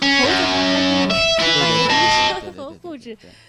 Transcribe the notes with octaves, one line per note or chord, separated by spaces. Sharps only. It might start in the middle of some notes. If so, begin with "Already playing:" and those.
C#4
F#2
E5
E4 B4
D#5 A5